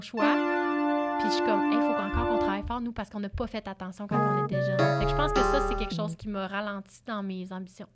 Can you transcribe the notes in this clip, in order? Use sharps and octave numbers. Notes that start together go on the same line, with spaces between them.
D4 F4 A5
C#3 G#3 A#3 G#4
C3 D5
C#3 E4 C#5
D#1 G#4
G3 F4
E3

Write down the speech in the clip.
choix. Puis je suis comme, il faut encore qu'on travaille fort, nous, parce qu'on n'a pas fait attention quand on était jeune. Fait que je pense que ça, c'est quelque chose qui m'a ralenti dans mes ambitions.